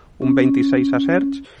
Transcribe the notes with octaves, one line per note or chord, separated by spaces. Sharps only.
C#4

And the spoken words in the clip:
un 26% a search,